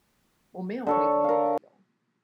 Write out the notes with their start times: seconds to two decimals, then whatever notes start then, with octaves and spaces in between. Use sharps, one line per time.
0.87 D3 A4 C#5
1.24 A#4 F5